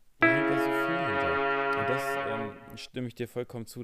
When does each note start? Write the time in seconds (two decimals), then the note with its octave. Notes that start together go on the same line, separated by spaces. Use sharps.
0.22 C#3 E4